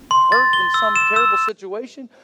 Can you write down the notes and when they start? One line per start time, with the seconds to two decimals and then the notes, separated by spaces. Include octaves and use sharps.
0.11 C6
0.32 A6
0.53 G7
0.74 E6
0.96 E7
1.16 E6